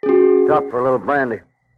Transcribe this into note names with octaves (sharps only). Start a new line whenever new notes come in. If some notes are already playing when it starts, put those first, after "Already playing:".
C#4 F#4 G#4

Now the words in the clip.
stopped for a little brandy.